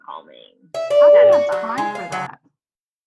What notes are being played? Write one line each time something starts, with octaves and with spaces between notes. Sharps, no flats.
E5
D5
F#4
F#3
G#3
F5
F#3